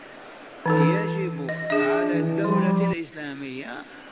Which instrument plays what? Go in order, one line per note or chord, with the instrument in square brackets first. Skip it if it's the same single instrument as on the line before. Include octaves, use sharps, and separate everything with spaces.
[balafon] E3 D#4 A4
D#5
[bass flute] D4 [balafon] G#4 E5
[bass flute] E3
[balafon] F3 [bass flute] G3